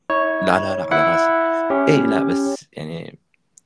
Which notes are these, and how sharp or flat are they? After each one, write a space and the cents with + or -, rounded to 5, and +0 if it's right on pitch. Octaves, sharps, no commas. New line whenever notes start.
E4 -45 C#5 +0
E4 +0 F#5 +0
C#4 +0 G4 +15